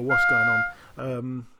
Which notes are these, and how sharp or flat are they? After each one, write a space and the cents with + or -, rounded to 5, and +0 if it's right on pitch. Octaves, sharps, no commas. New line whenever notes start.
F5 +15